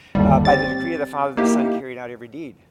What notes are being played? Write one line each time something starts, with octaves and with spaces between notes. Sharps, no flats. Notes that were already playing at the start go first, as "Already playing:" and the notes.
G1 D#2 G3 A4
C4 G4 C#5 A6
A#3 D#4 E4 G4